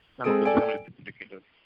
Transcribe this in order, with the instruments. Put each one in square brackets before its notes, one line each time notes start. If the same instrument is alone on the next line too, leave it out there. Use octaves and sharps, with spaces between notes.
[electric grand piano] G#3 C4 G#4 A4 D#6 D7
A4 D5 G5 G#5 D7